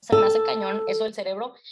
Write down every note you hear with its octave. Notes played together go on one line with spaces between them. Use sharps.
A4